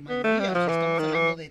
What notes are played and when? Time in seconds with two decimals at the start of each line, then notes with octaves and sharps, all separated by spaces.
0.09 B3
0.24 A3
0.39 G3
0.49 F#3
0.54 F3
0.68 E3
0.99 D#3
1.14 E3